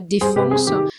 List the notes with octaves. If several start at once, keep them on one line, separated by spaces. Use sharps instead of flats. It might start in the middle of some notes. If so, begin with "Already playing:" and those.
G3 G#4 C5
C3 G4 B4
C4 G#4
D#3 G4